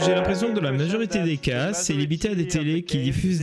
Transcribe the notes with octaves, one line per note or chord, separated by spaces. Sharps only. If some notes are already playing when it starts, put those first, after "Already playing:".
C#4 F#4 A#4 C#5